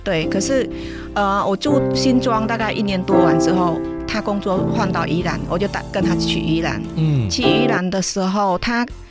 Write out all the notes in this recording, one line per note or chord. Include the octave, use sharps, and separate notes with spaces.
G2 E3 C4
C3 G3 C4
E3 C4 E4 G4
E2 C3 A3 D4
E2 E3 A3
D3 C4 E4 G4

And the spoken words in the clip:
对可是呃我住新庄大概一年多完之后他工作换到宜兰，我就带跟他去宜兰。嗯，去宜兰的时候，他。